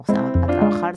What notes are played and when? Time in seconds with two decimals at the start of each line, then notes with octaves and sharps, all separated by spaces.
0.09 G#3 C4 E4
0.35 F2
0.48 D4 F4
0.62 G#3